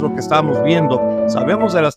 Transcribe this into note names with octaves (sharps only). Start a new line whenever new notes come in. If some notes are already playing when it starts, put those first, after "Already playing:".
Already playing: A2 F#3 A3 F#5
A2
B4
A2
B4
D5
A3
A5
A2 D5
D5
A2
E5
A3
E5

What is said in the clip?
lo que estamos viendo, sabemos de las